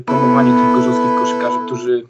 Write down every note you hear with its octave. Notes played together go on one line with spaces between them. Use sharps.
B3 E4 A4 B4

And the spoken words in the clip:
promowanie tych gorzowskich koszykarzy, którzy